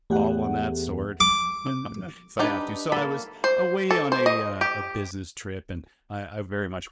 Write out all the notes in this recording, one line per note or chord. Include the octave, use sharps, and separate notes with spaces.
E2 A3 G4 F#5
D6
D4 D#4 G4 B4
A#3 A4 B5
C5
A4
C5
D#5
G4